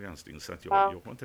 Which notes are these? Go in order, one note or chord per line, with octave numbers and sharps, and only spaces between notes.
G3